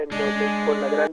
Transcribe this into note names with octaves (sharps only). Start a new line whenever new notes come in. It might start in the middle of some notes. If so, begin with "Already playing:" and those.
G#3 D4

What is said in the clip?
en donde con la Gran